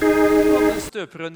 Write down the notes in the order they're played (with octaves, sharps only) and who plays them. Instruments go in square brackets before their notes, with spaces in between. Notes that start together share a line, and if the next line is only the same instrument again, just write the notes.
[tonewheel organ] D#4 G#4